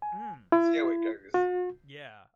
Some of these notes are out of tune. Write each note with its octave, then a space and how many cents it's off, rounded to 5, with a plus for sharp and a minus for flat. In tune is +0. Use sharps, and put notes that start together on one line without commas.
G#5 +15
E4 +35
F#4 -45